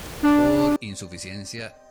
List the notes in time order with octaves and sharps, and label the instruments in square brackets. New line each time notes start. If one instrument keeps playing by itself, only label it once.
[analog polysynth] D4